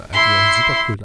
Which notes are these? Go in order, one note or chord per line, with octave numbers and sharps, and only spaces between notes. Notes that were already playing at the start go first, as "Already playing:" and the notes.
E4 C6